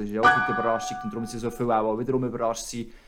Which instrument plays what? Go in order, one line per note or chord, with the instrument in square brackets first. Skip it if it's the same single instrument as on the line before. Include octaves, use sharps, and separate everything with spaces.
[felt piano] F#5 D6 F#6 G#6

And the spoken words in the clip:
Das ist ja auch eine Überraschung und darum sind so viele auch wiederum überrascht sind,